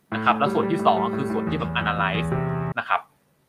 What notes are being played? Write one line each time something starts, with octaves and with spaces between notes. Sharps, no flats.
A2
A2
G3
G3
A2
G3
A2
A2
E2
E2
E2
E2
E2
C3